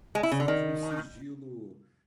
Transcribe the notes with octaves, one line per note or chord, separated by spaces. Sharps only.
G#3
E4
C#3
D3
D#3